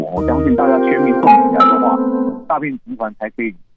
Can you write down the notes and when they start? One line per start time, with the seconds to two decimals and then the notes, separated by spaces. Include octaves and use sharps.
0.17 D#2 D#4 A#4
0.58 C4 F4 G4
1.23 A3 B3 C4 G#5 B5
1.60 E6